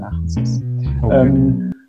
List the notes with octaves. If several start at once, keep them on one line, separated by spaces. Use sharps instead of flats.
E2
B2 A3 C#4
B2
C#2
C#2 F#3 B3
B2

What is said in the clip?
machen sie es. Okay. Ähm,